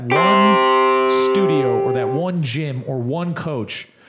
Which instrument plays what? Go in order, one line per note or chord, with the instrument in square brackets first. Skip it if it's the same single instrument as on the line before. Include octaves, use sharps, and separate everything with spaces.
[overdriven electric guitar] G4 C5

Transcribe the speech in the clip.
one studio or that one gym or one coach